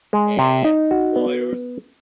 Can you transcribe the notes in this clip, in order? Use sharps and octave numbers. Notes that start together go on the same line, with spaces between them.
G#3
C3
D#4
F#4
B3